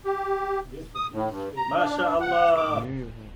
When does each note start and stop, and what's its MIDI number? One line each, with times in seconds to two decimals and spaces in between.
0.05 0.60 67
0.95 1.07 87
1.13 1.29 45
1.29 1.49 43
1.56 1.74 82
1.76 2.14 62
2.21 2.49 78
2.57 2.79 86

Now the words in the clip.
Maša Allah.